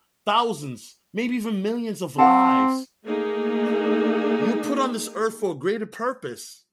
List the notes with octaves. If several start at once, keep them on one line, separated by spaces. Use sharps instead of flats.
C4 F5 F#5 A5
A3 A#3 D#4 G#4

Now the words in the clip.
thousands, maybe even millions of lives. You're put on this earth for a greater purpose.